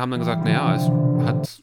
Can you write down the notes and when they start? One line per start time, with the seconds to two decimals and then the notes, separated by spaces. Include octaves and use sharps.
0.15 E3 G3
0.32 G3
0.40 D3 F3
0.65 C3 E3
0.89 B2 D3
1.15 A2 C3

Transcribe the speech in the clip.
haben dann gesagt, naja, es hat,